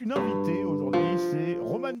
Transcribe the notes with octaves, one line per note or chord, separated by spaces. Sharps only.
G2
F3